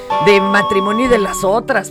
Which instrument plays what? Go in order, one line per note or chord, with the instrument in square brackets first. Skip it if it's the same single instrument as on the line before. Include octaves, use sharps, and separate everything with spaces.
[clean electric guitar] D5 A5 [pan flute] C#6